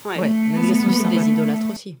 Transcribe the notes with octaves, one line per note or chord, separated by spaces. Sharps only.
A3
B3
A3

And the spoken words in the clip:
Ouais. Ouais, on a négation du symbole. des idolâtres aussi.